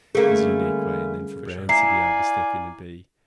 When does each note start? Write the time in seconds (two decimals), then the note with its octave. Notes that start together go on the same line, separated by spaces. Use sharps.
0.15 D3 G3 A3 A#3 C#4 G#4
1.69 E4 D5 F5 G#5 A#5 C7